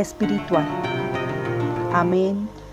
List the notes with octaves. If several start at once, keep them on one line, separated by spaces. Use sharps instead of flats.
D3 F#5
A3
D3 D#5
F#3
C3 G5
G3
C3 D#5
D#3
A#2
D4
A#2
G3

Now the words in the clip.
espiritual. Amén,